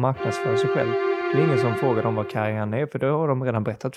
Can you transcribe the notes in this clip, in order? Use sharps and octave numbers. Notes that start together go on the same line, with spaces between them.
F4 G4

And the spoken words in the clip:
marknadsföra sig själv. Det är ingen som frågar dem vad karriären är, för då har de redan berättat